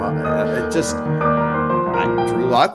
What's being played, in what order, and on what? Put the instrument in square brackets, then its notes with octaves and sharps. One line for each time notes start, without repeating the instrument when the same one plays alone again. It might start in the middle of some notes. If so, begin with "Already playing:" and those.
Already playing: [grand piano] D#2 A3
D#3
D#2 D#5 D#6
A3
D#2
G3
D#2
D#3
D#2 D5 D6
G3 A#4 A#5
D#2 C5 C6
F3 C5 C6
C2
A#4 A#5
A#2
C2 G5
F3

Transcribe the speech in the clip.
Uh, just you know, I, Drew Lock.